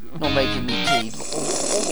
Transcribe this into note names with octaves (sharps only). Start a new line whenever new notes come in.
F1 C#3 G#3 D#4
F#2 D4 A#4
A#4 F5